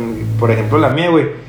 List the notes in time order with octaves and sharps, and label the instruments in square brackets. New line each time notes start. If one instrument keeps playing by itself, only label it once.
[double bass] A1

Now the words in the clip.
por ejemplo la mía, güey,